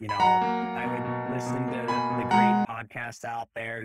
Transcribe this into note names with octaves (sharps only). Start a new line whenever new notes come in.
B5
F#3 F#5 A#5
A#3
A#3
B2
B2
B2
B2
A#3
B2 G#5 B5
B2
G#3 F#5 A#5